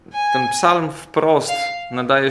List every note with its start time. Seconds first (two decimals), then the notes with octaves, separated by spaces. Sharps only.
0.13 G#5
1.48 F5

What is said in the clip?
ten psalm wprost nadaje